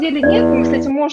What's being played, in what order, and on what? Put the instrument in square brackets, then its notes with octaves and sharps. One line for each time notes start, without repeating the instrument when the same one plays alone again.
[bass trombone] E2 [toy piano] D5